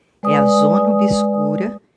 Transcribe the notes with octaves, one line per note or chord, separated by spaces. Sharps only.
G#3 B4 D5 G#5 D#6